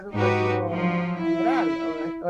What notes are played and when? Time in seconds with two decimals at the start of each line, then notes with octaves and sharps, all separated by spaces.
0.13 G#2 D#4 F#4 G4 B4
0.71 F3 F#3
1.16 E4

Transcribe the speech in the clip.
educativo general o